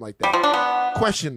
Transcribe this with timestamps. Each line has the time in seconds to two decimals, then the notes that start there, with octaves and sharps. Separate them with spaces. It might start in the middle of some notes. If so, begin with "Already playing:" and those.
0.23 G3
0.33 F3
0.43 D4
0.53 B3